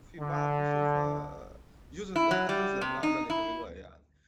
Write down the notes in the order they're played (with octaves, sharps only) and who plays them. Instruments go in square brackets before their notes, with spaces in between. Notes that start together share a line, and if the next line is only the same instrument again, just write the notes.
[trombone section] D3
[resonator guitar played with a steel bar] E4
F#3
G3
C3
D#4
E4